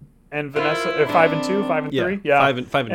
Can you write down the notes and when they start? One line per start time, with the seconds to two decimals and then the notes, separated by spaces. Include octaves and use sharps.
0.56 E4 F4 A#4 C5
1.08 D#3 C4 D4 B4